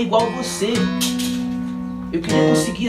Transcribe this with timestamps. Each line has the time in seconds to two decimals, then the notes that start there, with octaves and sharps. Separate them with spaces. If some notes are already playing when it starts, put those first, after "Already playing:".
0.19 F3
0.75 F#3 B3
2.29 D#3 F3 A#4 C5